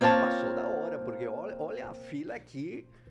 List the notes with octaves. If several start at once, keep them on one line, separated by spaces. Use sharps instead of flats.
A#3 C4 F4 C#5 A5